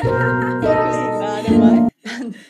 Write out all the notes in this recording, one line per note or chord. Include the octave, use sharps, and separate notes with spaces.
B2 A#4 C5
D#4 A4 D#5
A3 A#3 D4 F4